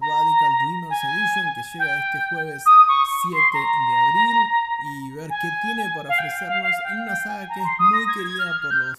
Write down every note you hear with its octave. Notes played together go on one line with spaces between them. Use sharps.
A#5
G#5
G5
D#6
C#6
C#6
C6
A#5
G#5
F5
G5
G5
F5
F5
F5
G5
G5
G#5
A#5
C6
D#6
A#6
G#6
G#6
F6
F6
F6
G6